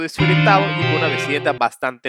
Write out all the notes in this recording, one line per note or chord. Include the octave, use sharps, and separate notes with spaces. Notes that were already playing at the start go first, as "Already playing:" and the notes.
D#3 D4 C5 F5 B5
B2 G4